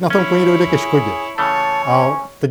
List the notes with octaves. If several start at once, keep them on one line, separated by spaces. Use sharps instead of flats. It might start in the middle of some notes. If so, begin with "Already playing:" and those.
C#4 E4 C#5
G#4
C#3 E3 A3 C#5 A5
C#4